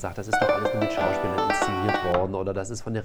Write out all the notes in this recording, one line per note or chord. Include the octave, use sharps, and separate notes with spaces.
F#5
C5
D5
C5
E4
G3 B3 D4
A4
G4
F#4
G4
F#4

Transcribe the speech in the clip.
sagt, das ist doch alles nur mit Schauspielern inszeniert worden oder das ist von der